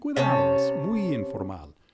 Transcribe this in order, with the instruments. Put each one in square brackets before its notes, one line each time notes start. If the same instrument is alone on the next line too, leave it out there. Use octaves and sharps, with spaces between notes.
[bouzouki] C3 C#4 C#5 A5